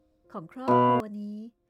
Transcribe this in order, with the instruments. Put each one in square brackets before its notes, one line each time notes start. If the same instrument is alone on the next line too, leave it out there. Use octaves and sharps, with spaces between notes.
[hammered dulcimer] B2 F5 [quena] B5